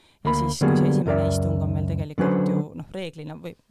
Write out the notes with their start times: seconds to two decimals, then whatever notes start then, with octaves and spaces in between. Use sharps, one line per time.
0.25 D2 A#3 B5
0.61 D3 F#3 G3 A#3 B3 G#4
1.06 C#2 F#2 A#4 D5 E5
2.18 D3 F#3 C#4 B4 C5